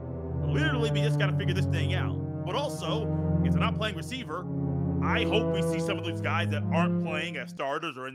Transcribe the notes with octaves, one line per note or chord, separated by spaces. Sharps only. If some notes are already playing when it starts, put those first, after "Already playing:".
Already playing: E2 C3
D3
F#2 C#3
D#3
F2 C3
F2 C#3
E3
G#2
F3